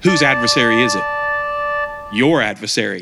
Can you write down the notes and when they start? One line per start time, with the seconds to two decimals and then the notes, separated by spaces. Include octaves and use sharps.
0.07 D5 A5